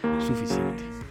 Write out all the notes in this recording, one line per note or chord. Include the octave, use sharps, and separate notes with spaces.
D#2 A#3
C#3 F#3